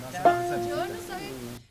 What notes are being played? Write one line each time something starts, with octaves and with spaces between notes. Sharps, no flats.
F4 F5